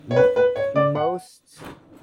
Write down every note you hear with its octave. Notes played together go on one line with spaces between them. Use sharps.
C#5
B4
B4
C#5
D5
F#5